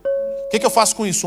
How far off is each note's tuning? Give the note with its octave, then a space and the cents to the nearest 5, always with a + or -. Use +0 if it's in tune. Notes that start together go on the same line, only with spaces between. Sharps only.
C#5 -10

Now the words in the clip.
O que, que eu faço com isso?